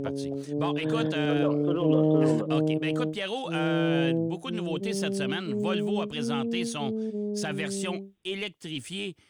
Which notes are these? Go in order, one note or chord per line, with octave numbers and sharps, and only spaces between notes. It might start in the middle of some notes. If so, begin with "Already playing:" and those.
Already playing: C#3
D3
D#3
D3
D#3
D#3
D#3
E3
F3
G3
G#3
A#3
A3
G#3
G3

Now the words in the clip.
parti. Bon, écoute. euh, Non, non, toujours là, toujours là. OK. Ben écoute, Pierrot, euh, beaucoup de nouveautés cette semaine. Volvo a présenté son, sa version électrifiée